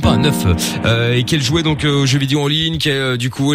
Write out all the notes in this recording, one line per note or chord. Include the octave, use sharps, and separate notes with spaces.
F3 G3 A3 A#3 D#4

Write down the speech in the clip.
pas à 9 euh, et qu'elle jouait donc euh, aux jeux vidéo en ligne, qu'elle euh, du coup